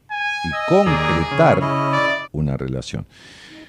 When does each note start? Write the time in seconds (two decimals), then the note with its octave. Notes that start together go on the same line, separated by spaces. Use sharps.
0.11 G#5
0.53 D#5 E6
0.86 D#2 G#4 D5 A#5
1.31 C#3
1.61 E4 D#5
1.93 D5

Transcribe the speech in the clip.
y concretar una relación.